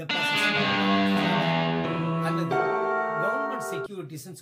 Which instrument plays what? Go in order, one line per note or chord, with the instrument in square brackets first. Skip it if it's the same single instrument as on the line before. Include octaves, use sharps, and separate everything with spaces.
[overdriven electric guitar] D4
G#3
G2
E2
[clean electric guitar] E3 [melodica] C#5 E5
[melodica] A3 A#4 [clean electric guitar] G4 F#5